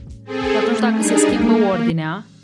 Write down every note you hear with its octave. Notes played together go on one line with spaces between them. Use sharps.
C4 G#4 A4
A3
G3 D4 D#4 G#4
A#3